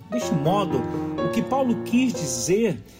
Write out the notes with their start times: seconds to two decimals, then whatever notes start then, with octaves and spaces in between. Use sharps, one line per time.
0.12 D#5
0.21 F2 C#5
0.45 D#3
0.70 F2
0.94 D#3
1.18 A#2 C#5
1.42 F3
1.65 A#2
1.90 F3
2.14 F2 C5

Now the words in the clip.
Deste modo, o que Paulo quis dizer